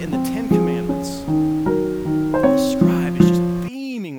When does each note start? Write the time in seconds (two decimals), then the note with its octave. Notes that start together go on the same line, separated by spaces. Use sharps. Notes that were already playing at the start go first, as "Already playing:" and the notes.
Already playing: F3
0.12 C4
0.51 F3 G#4
0.89 C#4
1.27 D#3
1.66 F#3 A#4
2.05 D#3
2.34 C5
2.43 C4 C#5
2.81 F3
3.20 F3